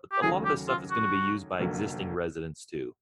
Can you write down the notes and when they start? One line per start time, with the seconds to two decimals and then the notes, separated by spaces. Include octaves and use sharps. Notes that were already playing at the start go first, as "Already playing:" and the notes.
0.12 G4
0.22 D#2 C#3 F#3 A3 G#4
0.45 G4
0.68 F4
0.91 F#4
1.60 F1 F2 D3 F#3 A#3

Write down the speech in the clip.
But a lot of this stuff is going to be used by existing residents too.